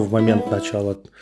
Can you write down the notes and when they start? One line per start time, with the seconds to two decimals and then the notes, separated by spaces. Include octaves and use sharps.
0.19 E4
0.28 A#3
0.37 B3
0.47 E4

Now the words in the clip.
в момент начала